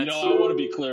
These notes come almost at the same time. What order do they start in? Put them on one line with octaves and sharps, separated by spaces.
F#4 F4 A4